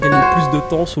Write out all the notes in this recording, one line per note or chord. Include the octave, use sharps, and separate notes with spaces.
C#5
F#4
C5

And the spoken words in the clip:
gagner plus de temps sur